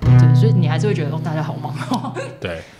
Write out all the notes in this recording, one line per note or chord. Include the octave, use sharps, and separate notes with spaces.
B2 D#3